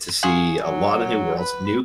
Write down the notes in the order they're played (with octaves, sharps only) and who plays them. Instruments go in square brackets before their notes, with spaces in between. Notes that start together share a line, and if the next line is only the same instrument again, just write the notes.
[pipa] F4 F#4 G#4
[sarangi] F#3
B4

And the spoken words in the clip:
to see a lot of new worlds. New